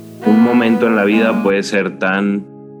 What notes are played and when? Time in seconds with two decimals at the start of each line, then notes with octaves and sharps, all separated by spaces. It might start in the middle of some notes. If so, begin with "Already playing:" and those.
0.23 A#3 B3
0.66 B4
1.12 G#3 A#3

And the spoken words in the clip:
Un momento en la vida puede ser tan